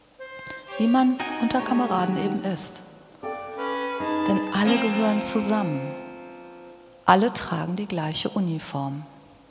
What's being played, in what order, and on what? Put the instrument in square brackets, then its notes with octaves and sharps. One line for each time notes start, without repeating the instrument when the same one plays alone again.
[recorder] C5
[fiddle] G4 C#5
[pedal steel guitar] D#4 F#4 D#5 G5 G#5
G#3 A3 G4 A#4 C#5
D#3 F#3 G4 F#5 F#6
[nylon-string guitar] A4 F5 G5 [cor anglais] D5
[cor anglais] C#4 [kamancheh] B4
[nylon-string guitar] D#4 [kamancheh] G#4 A5 [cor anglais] B4
[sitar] F3 A#3 C4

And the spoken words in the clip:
wie man unter Kameraden eben ist. Denn alle gehören zusammen, alle tragen die gleiche Uniform,